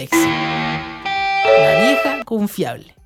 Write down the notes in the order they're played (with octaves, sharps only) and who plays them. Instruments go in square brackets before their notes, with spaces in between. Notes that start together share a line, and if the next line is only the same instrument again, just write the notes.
[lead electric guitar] D#2 [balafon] E4
[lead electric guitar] G4
[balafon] A4 C#5 [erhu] E5